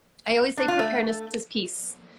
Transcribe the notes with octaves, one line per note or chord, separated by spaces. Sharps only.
D4
F4
A3